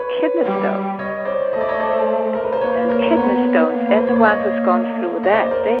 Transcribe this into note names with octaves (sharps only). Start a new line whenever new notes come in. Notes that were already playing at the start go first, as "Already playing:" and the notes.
Already playing: B4 C#5
G3
C#5 D#5
C5 D5
A3 D#5
D5
C#5 D#5
C5 D5
A#4
B4
C5
A#3 B4 C#5
A#4 C5
C5
B3 B4 C#5
A#3
B4
C5
C#5
D5
A#3 C#5 D#5
D#5
C5 D5
A#4 C5